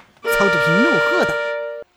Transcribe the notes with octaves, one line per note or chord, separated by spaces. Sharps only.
A#4 D5